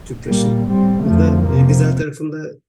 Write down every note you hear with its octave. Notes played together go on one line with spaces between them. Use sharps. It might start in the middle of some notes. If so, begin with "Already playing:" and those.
A#2 G3 A#3
A2 G3 C4
F2 D3 F3 A3
C3 F3 A#3